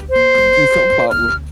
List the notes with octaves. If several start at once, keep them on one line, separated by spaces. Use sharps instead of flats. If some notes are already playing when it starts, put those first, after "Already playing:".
C5
F6